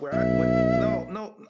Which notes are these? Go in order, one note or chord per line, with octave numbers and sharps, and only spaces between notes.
B1 E5